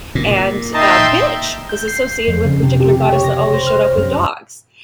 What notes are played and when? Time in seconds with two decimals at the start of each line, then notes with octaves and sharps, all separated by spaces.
0.15 A#2
0.74 D#4 E5 G5 A5 A#5 C6
1.69 G6
1.88 C7
2.28 F2
2.44 C#3
2.63 C3
2.80 G4
3.00 G4
3.13 C#5
3.24 A#6
3.54 C5
3.67 F6
3.97 F#2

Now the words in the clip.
And uh, bitch was associated with a particular goddess that always showed up with dogs,